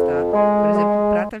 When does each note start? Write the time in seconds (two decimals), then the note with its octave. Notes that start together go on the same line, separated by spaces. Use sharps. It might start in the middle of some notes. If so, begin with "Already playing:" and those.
Already playing: F2
0.33 G#3
0.75 G#3